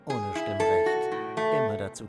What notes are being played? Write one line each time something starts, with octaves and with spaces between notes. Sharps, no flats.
G#4
E4
A4
F#4
A2
A3